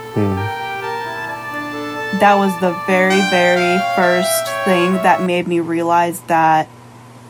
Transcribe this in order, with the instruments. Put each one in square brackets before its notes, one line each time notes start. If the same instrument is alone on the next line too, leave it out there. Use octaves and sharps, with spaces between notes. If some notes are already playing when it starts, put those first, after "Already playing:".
Already playing: [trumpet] A4
[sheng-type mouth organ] G4
[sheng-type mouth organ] A#4 [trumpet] G5
[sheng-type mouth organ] G4
[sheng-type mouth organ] A#4 [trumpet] A5
[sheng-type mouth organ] E4
[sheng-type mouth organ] D5 [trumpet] A5
[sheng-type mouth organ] D4
A4
A4
D5
D5
D5
D4
[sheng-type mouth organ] F4 [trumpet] G5
[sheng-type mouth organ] E5
[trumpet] F5 [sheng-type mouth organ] G5
[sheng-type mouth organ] C#5
[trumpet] E5 [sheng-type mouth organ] G5
[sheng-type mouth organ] G5
[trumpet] C#5 [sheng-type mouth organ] G5
[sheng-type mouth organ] F4
[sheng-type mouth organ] C#5 [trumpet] E5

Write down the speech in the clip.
Hmm. That was the very very first thing that made me realize that